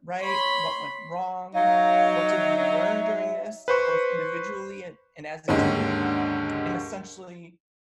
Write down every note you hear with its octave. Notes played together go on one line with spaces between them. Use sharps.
C#5 B5 C6
F#3 D#4 F5
E5
B4 C5 C#6
D#2 G#2 D3 C#4